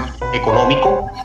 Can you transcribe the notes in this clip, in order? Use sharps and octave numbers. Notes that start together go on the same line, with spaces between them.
B2 B4
C#5
C5
C5
C#5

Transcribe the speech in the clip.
económico,